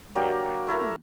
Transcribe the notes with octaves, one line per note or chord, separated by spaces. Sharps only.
F#3 A#3 D4 G4
A3 E4 A4 A#4